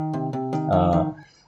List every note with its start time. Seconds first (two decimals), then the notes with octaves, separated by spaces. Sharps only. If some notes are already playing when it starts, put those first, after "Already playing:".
Already playing: D#3
0.13 C3
0.33 C3
0.53 D#3
0.72 D#3
0.93 D#3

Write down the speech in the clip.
呃，